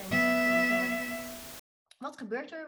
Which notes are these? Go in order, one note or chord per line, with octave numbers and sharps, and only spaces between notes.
B3 E5